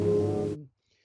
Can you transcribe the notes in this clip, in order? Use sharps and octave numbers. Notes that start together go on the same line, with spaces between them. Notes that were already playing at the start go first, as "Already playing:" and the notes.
Already playing: G#2 F3
G#2